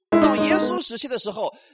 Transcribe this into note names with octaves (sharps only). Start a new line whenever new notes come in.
G#3 E4
D#4
G#3 D#4
D#4
B3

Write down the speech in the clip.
到耶稣时期的时候，